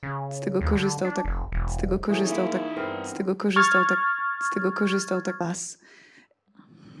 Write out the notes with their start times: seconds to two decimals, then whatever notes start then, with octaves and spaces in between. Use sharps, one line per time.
0.03 C#3
0.61 D#2
0.75 D3
1.05 D4
1.25 F1
1.52 E1
2.09 E3 F#3 A3 C#4 G#4
2.27 A#3 D#4 E5
2.76 G2 B3 C4 A#4
3.56 C#6 F6 G#6 A6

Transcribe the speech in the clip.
z tego korzystał tak z tego korzystał tak, z tego korzystał tak, z tego korzystał tak was.